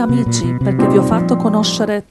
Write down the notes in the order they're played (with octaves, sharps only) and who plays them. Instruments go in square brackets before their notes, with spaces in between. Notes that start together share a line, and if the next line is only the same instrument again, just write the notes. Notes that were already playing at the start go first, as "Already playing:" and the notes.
Already playing: [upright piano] F#3 B4
[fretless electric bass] C3
A#2
B2
C3
[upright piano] A#2 G3 C4 D#4 G4
[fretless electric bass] F3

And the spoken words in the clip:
amici, perché vi ho fatto conoscere